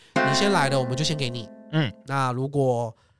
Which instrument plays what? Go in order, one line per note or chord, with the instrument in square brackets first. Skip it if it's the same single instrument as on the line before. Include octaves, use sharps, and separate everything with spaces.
[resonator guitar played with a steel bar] G#3 A3 C4 F#4 C5 F5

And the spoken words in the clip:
你先来的，我们就先给你。嗯，那如果